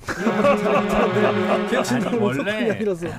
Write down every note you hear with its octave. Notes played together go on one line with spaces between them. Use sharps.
F#3 G#3